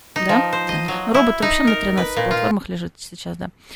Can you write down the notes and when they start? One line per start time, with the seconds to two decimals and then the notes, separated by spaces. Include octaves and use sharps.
0.16 D#4
0.29 F3
0.53 C5
0.69 D#5
0.88 F#3
1.14 E4
1.42 D#4
1.67 A#4
1.97 B4
2.17 A#2
2.31 F4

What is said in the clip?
Да? Да. Ну, робот вообще на 13 платформах лежит сейчас, да.